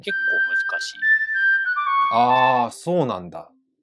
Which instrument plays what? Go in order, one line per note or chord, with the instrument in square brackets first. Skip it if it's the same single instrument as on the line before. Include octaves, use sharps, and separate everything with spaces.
[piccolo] G6
A6
G6
F#6
D6
C#6
A5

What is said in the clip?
結構難しい。ああ、そうなんだ。